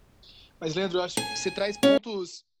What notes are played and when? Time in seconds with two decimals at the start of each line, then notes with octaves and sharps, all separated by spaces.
1.17 G#5
1.83 C#4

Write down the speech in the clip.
Mas, Leandro, eu acho que você traz pontos